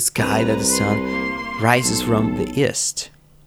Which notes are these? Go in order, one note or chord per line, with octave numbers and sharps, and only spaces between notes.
C2 B4 A#5
B4 C6
A#3 C6
B1 A4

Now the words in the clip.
sky that the sun rises from the east.